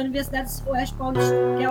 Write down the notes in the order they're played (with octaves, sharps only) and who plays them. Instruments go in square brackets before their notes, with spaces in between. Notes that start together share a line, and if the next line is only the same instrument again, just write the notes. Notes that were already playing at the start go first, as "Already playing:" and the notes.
[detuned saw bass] D1
[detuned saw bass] B2 [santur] B3 B4 C#5 [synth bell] F#4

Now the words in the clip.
Universidade Oeste Paulista, que é